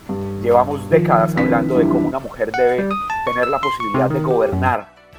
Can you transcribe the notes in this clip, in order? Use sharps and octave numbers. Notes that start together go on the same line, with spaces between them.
G2
D#3 F3
C2 C4 D4 B4 B6
F2 E3 F#3 G3 D4 E4
F#5
G3
D#6
A5
C#6
E6
C6
C#6
C3
D#3
G4
F#2